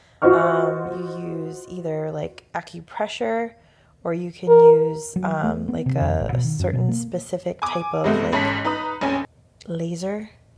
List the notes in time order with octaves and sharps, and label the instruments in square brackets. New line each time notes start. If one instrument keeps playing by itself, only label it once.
[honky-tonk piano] F4 F#4 C5 D#5 C#6 F6
[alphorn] A#4
[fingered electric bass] F#3
A3
B3
C3
F2
A1
B2
D#3
F#2
B2
A#3
[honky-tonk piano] G#5 D6
G2 C3 G#3 A3 B3
A1 G#2 C#4 A5 B6
D#4 B4 A#5 B5 D#6
A#1 F2 C#4 G#5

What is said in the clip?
Um, you use either like acupressure or you can use um, like a, a certain specific type of like laser